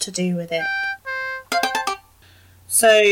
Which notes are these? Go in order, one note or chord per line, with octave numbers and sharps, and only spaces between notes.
G5
C5
C5 F5
G5
A5
G4